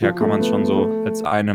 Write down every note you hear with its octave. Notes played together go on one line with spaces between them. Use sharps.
F3
A3
B3
B3
A3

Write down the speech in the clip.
her kann man es schon so als eine